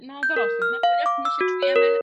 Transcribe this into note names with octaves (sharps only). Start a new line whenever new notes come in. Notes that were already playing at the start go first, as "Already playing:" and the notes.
G6
A#4
F6
F5
D6
E6
F#4
C#5
A#4